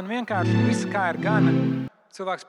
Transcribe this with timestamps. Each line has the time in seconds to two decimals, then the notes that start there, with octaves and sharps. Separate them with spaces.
0.28 A2 F#3 B3 A5
1.14 C3 E3 A3 C4 G5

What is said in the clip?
un vienkārši un viss kā ir gana, cilvēks